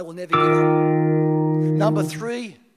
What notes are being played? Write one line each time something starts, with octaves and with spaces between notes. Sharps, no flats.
D#3 F4 A#4 D6 E6